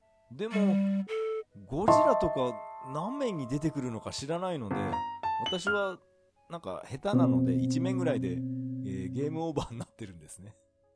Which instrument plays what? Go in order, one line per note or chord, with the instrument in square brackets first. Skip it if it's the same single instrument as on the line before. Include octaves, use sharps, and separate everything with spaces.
[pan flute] G3
A4
[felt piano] D#5 E5 A5 C6 C#6
[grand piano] G1
A#5
A5
F#7
F6
[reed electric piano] B2 C4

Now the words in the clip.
でも、ゴジラとか何面に出てくるのか知らないので、私は なんか下手なので1面ぐらいで、えー、ゲームオーバーになってるんですね。